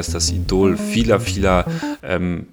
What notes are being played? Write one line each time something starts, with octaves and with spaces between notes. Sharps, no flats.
E2
F2
F#1
G#3
G#3
G1
A#2
F#2
D2
A#1
E3
D4